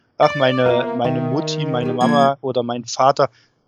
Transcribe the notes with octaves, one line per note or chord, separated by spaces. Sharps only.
D5
A#3 B3 F4 E5
D#3 E5
G4 G#4
F3 A#3 F4 G#6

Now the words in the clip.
ach, meine, meine Mutti, meine Mama oder mein Vater,